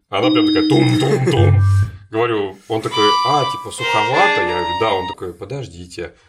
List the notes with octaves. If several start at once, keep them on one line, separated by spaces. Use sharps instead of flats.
D#4
G2
B5 D6
A#4 C5
D4 G#4
A#5